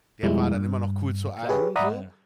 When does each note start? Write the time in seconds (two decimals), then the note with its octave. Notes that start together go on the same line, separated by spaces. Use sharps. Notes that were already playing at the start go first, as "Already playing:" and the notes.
0.23 F2 B2 F3 G3 G#3 E4
0.55 G2
1.49 G4 G#4 B4 C#5
1.76 D5 E5 F#5 A#5 B5 D#6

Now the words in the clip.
der war dann immer noch cool zu einem, so.